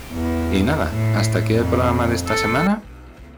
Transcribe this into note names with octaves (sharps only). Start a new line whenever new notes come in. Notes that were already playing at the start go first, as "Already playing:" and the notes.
E2
A2
F2
A4